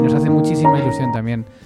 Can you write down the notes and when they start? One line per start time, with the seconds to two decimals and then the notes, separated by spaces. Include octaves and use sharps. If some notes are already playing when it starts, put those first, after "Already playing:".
Already playing: D#3 A#3
0.28 D#3
0.64 C#4 A#5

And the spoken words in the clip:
nos hace muchísima ilusión también